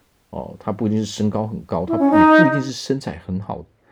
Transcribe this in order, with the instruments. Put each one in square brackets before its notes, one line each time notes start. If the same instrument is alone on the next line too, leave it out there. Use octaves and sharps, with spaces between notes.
[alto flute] E4
C#4
D#4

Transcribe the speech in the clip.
哦，他不一定是身高很高，他也不一定是身材很好。